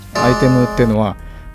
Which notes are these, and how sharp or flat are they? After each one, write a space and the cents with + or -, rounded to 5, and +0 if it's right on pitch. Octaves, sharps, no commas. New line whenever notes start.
G#3 +20 D5 +0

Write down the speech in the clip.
アイテムっていうのは